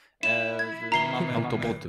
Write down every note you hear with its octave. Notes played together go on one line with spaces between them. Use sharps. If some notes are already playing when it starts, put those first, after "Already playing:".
E4 E7
G#6
D#3 E4 A#5 C7 G7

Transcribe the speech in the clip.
E, mamy, Autoboty.